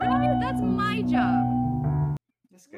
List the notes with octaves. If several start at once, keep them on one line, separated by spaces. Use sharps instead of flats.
B1 F#5
B1
B1
F#3
B2
B1
F#5
B2 G5
B1
D2
D2